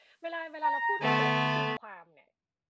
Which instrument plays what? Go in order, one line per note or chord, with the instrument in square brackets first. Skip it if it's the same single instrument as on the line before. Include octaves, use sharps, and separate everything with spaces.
[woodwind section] A#5
[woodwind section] D3 [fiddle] A3 B3